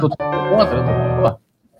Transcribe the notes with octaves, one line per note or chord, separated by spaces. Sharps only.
D3 D5
C5
F#3
C5
D#2 C#5
E1 D5
F#3 D#5
D5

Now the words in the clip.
Tô, contra. Tô, pô.